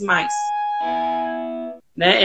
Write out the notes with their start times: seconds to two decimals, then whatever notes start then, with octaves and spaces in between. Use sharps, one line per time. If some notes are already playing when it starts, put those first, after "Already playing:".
0.11 G#5
0.81 B3 E4